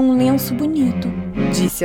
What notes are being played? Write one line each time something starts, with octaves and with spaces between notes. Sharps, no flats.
G2 C3
F2 F#3
C#3 F3 F#3 G#3 A#3 C#4